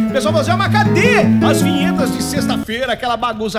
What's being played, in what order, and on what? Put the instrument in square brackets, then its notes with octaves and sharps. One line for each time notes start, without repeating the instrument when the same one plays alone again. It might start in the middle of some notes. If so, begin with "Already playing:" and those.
Already playing: [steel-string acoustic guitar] A3
G#3
A2
A2
A2
D#3 G#3
D#2 G#3
A2 A3
A2 E4 G#4
F#3 C#4 E4
F#3
E2 C4 D#4
E2
C3 A3 C#4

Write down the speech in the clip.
Pessoal, você, mas cadê as vinhetas de sexta-feira, aquela bagunça?